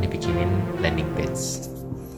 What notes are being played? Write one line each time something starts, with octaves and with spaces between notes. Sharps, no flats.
A2 F3 F4
F#4